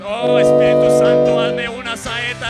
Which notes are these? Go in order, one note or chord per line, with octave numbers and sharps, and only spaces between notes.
D3 B3 F4 B4 D#5